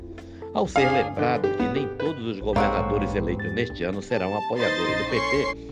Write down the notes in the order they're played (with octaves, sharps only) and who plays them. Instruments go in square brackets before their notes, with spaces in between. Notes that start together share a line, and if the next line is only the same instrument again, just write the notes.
[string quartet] D4 G#4 [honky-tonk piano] F5
[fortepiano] D3
G4
B3
G4
B4
[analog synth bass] A#1
[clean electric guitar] G#2 G#3 [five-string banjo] A#3 C4 F#5 [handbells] C#5 F5 C#6
[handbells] A6
[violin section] A5
D#4 C5 D#5 C6 A6
C#4 C6 C#6 C7